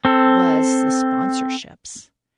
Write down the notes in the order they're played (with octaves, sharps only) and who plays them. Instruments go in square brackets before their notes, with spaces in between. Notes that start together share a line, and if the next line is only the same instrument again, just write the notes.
[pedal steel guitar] C4 A4